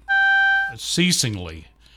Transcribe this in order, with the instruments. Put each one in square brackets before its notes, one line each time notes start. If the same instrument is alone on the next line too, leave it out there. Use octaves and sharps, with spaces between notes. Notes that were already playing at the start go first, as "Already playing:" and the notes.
[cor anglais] G5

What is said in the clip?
ceasingly